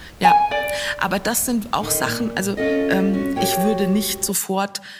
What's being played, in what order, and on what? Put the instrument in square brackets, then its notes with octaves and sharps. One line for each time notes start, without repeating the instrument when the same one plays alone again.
[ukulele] G#5
D5
[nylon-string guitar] D3 D#3
A#2
C#4 F4 A4 D#5
C#4 F#4
F#4 G4 A4 C5 C#5 G5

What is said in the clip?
Ja. Aber das sind auch Sachen, also ähm, ich würde nicht sofort